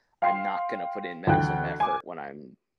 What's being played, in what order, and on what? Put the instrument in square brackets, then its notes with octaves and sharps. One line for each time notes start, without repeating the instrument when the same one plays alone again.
[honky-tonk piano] F5 G5 C6 C7
D2 E3 G5 F#6
G#5 D6